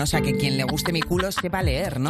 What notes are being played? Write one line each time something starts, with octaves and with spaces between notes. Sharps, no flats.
D3 G3 B3 A4 C7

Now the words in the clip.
O sea, que quien le guste mi culo sepa leer, ¿no?